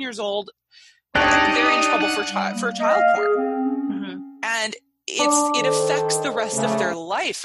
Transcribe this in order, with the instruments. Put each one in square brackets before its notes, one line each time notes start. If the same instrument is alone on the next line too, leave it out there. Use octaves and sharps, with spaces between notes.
[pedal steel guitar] D4 G4 [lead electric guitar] D#4 [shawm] C#5 [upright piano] A5 F#6
[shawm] D#6
[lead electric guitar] F#5
[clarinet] G3
A#3
D#5
F5
G#4
C4
C#4
[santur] D4
[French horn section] D#3 A4 C5
C#3 A3